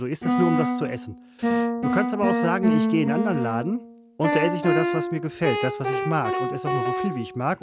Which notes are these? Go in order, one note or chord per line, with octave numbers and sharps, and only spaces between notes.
B3
A#3
B3
A#3
A3
A#3
D4
F4
G#4
G4
F#4
F#4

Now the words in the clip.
Du isst es nur, um das zu essen. Du kannst aber auch sagen, ich gehe in einen anderen Laden und da esse ich nur das, was mir gefällt, das, was ich mag. Und esse auch nur so viel, wie ich mag.